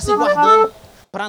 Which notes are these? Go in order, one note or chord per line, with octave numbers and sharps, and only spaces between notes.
G#4
D4
D5
D4
A4